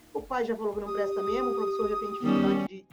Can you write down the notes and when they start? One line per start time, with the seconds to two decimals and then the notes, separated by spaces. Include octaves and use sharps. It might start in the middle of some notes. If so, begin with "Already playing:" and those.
0.87 G4 D#6
2.22 D#3 G3 B3 C#4 G4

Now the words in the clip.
O pai já falou que não presta mesmo, o professor já tem dificuldade de